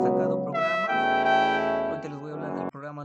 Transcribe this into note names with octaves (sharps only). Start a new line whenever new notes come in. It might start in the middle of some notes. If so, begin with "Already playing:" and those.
Already playing: C#2 B2 F#3 B3
E5
E2 B2 A3 C#4 E4 G5
G5
F#1 F#2 E3